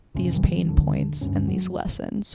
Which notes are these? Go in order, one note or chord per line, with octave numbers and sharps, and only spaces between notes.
F2 G#2 C3 C#4
G#1 D#3 F#3 G3
A#1 D#2 D3
D2 G2 C#4
F#3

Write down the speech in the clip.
these pain points and these lessons